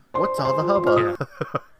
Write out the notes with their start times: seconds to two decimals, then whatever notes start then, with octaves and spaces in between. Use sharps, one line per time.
0.14 D4 C5 C6
0.37 G#3
0.45 C5 C6
0.61 F3
0.75 C5 C6
0.82 F3 F6
0.96 D#6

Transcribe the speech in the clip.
What's all the hubba? Yeah.